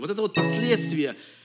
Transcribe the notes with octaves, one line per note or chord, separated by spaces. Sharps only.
C#3 E3 A#6 E7